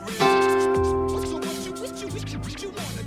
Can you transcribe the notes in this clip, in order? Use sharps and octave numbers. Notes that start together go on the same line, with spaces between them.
C4 F4 G4 A4